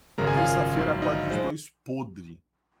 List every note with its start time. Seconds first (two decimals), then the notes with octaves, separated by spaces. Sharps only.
0.18 G#1 F#2 C#3 G#3 A#4 A#5
0.27 G#4 G#5
0.37 F4 F5
0.75 A#1 G#2 F#3
1.02 D#4 D#5
1.30 F3 G#3 C5